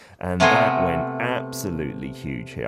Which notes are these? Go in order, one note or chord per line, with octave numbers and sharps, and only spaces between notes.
C3 A3 B3 A#4 G#5 C6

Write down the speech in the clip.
and that went absolutely huge here.